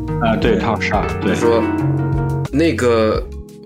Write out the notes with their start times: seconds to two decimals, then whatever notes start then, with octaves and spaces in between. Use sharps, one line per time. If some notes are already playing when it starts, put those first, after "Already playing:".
Already playing: G2 A#3 D#4
0.08 D#3
0.27 F#3
0.46 F#3
0.65 F#2
0.84 A3
0.93 G#4
1.02 F#2 G4 A4
1.22 A3 D4 E4
1.33 F#4
1.41 F#2 D#4 F4
1.52 G4
1.58 A3 E4 F#4
1.80 C#3
1.99 A#3
2.18 A#3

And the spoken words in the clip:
啊，对，Top Shot，对，他说 那个